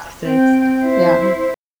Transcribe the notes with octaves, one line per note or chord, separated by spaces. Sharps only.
C4 G5
E4 C5